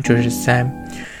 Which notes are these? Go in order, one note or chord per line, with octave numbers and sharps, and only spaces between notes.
E2 B2 G3 B3 D4 G#5
G5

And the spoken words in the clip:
就是三，